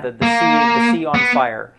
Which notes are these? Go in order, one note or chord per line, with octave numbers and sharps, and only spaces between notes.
A#3
B3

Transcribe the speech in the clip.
the, the sea the sea on fire.